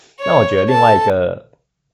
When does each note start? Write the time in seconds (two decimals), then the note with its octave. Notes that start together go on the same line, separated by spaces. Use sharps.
0.19 C#5
0.69 A4 A5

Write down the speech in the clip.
那我觉得另外一个。